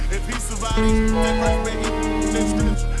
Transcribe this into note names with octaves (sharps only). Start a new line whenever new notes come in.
A3
B4 E5 G#5
G#3 D#4 G4